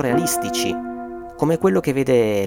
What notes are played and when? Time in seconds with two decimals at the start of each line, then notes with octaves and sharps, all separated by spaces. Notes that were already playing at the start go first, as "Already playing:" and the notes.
0.09 B3 F4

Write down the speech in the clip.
realistici, come quello che vede